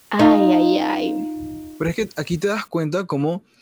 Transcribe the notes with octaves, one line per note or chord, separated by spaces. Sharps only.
D#4 F4